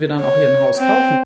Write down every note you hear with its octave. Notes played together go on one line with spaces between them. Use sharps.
C#5
C4